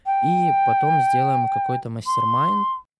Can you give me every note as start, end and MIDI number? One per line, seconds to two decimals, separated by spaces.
0.06 1.76 79
2.06 2.72 84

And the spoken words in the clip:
и потом сделаем какой-то мастер-майнд.